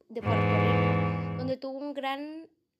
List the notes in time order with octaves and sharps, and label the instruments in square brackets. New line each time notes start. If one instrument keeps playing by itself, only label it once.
[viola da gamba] E2 G#2 E3